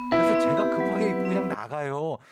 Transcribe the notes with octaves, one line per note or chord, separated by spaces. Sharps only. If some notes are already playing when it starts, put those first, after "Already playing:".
Already playing: B3
E4 B4
C4
G4
F#3
B4
C4